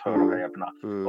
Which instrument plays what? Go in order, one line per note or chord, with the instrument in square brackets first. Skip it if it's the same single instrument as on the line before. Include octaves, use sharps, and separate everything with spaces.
[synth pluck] D4 F4 A4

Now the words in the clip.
hör och mm. häpna. Mm.